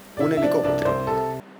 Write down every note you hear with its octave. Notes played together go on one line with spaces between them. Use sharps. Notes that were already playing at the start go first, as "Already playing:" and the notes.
D5
C3 E4 E5
E5
F3 D4 D5
C2 D4 D5
D5
C2 C4 C5
C3 A4